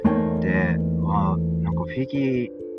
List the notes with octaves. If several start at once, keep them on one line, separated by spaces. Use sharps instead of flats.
E2 A3 A#3 D#4 C#5 G5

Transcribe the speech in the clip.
で、わ、なんかフィギュ